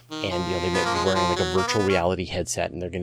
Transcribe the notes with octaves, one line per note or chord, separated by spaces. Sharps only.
D#3
F3
B3
A#3
G#3
F#3
F3
F#3
A#3
B3
B3
C#4